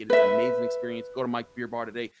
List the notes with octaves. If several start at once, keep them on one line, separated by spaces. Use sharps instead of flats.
B4 E5